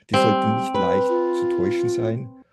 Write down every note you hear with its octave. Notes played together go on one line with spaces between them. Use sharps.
G3 C4
B4
F4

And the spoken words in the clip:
Die sollte nicht leicht zu täuschen sein.